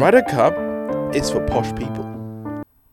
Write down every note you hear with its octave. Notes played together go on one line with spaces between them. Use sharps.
D5
F5
D4 G5
D5
A3
D5
D3 C5
D5
A3 C5
D5
A2 G5
A2
A2
D4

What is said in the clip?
Ryder Cup is for posh people.